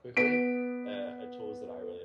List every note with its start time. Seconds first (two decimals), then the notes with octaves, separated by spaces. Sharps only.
0.17 B3 B6 D7